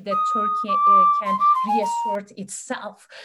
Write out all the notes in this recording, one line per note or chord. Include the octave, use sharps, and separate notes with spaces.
D#6
D6
C6
D6
C6
G#5
A#5